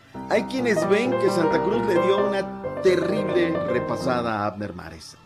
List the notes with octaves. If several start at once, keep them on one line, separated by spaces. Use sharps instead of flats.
C2
C2
A#2
D#5
G3 D5
A#2
C5
G3
A#4
C2
A#2 A#4
G3 C5
C2 D5
G3
G1 C5
D5
G1 C5
D5
D#3
C5
F2 D5
C5
G1 D5
C5
D#3
F2